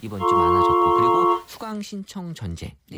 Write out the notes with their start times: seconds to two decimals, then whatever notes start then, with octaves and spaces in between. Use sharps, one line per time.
0.20 F4 A4 F5 A#5 C6 C#6